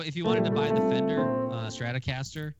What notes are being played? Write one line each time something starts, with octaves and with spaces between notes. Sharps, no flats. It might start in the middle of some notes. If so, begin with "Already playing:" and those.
A#2 A3
G3
A3
G3 A3 C4 F4
A#2 C4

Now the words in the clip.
if you wanted to buy the Fender uh, Stratocaster